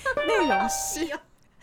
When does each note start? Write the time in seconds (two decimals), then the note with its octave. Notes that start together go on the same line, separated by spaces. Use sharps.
0.17 D5
0.28 D#5
0.39 A#5
0.50 G5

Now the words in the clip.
内容是